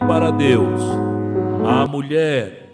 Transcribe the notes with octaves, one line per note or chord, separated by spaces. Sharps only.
G#2 B3
F#3
G#2
F#3
A3
B3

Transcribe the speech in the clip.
para Deus: A mulher